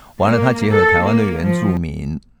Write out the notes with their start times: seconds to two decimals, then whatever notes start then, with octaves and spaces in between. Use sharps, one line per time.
0.23 A#3
0.72 A4
1.03 A#3
1.44 F3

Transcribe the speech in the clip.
完了他结合台湾的原住民，